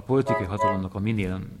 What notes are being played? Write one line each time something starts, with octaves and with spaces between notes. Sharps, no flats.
G#4 C#5 E5 B5
G#4 C#5 E5 B5